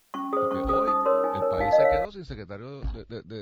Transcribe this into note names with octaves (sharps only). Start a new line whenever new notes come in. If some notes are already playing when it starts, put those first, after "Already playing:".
C#4 C#6
G#4 C5 D#6
C#4 C#6
G#4 C5 D#6
D#4 D#6
A#4 C#5 C6
D#4 G#5
A#4 C#5
D#4 F5
D#5
A#4 C#5
F5